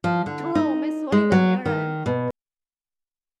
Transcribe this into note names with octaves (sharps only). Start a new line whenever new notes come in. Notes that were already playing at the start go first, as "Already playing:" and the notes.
F3
D3
D#4
G#3
F#3
D#3
B2